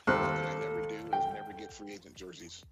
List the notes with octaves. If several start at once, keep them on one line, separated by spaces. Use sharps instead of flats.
D#2 C4 A4 F#6
G5